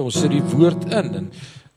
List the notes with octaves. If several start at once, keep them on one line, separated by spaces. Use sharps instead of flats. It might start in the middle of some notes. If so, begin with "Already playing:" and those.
A#2 E3 F#3 B3 E4 F4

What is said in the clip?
Ons sit die woord in en